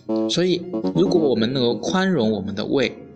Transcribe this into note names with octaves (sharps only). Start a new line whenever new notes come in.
A2
A2
F#2
E2
F#2
G#2
A2
G#2
E2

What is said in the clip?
所以如果我们能够宽容我们的胃，